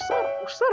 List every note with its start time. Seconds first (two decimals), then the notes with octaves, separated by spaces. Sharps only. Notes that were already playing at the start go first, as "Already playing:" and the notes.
0.01 F#5
0.11 C#5 E5 G5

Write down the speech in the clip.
صار وش صار